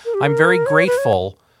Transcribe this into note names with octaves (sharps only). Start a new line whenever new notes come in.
A#4
G4
A#4
C#5
B4
C#5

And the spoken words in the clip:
I'm very grateful